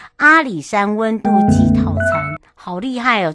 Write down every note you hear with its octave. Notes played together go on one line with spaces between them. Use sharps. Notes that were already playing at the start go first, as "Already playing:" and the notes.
G#3 G5
B1 F#2 D3 A3 B3
E5 F#6
E6 C#7